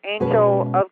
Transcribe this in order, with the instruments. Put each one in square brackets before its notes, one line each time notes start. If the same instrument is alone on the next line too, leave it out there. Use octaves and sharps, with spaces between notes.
[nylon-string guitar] B2 G#3 C#4 G#4 B4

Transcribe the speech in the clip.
angel of